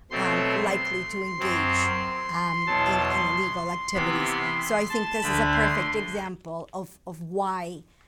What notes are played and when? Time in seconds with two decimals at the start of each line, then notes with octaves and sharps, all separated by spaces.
0.10 B2 F#3 A3 C4 C6
1.39 F#2 F#3 C4
2.66 E2 B2 F#3 A5
2.98 C6
3.94 C3 E3 B3 B5
4.26 C6
4.58 C6
4.89 A5
5.22 D2 D3 A3 B5
5.54 C6